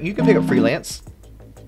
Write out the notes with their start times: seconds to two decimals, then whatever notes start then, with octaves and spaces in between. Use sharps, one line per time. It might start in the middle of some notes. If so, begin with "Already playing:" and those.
0.19 E3 G3 C4
0.48 G3 A#3 C#4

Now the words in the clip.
You can pick up freelance.